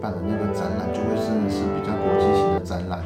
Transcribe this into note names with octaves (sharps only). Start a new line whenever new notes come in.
A2 G3 E4
A4
B4
A3
D4
A2 G3 B3
A3
G2 D3 G3 D4
A4
G2 D3 G3 G4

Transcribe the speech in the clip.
办的那个展览，就会真的是比较国际型的展览。